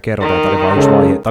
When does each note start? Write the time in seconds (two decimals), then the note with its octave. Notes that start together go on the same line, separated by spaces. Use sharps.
0.21 D#3
0.75 C#3 G#3 A4